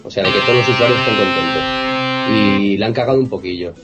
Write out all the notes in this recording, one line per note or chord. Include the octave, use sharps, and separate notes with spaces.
C4 G4